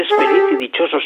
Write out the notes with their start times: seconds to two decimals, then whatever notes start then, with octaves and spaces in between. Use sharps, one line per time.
0.10 G#4
0.17 A4
0.25 G4